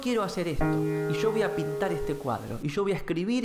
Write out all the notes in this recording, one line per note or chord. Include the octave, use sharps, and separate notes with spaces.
D#3 G#4